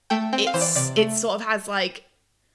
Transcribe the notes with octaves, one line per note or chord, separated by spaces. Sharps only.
A3 G5
C4 G5
F5
E3 C5
D5
C3 D5
A3